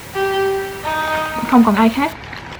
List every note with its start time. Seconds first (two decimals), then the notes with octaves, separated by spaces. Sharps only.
0.14 G4
0.84 D#4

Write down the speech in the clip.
Không còn ai khác.